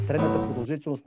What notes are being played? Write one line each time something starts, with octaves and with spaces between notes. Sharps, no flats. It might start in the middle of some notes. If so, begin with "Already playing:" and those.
Already playing: G#2
A1 A2 F#3 B3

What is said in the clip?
средната продължителност